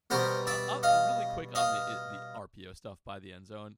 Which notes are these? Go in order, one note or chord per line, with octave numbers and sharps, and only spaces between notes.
B2 G3 B3 A#4 C5
D5 E5
D#5 F5
D#5 F5